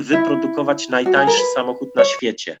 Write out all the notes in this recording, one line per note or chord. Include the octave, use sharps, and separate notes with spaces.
E4
F#4
G#4
A#4
B4
C#5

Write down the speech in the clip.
wyprodukować najtańszy samochód na świecie.